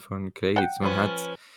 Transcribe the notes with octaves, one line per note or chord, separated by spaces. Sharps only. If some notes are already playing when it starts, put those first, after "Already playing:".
F#5 G5
F3 C#4 B4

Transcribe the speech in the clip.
von Clades, man hat,